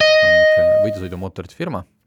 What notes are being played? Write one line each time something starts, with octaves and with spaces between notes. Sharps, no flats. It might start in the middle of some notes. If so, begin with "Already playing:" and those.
D#5